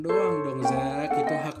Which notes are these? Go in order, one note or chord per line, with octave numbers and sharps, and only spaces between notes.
A4 C5 C#5
C#4 A#4 G5
C#4 A4 F#5
D#5 G5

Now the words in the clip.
doang dong Zak. Itu hak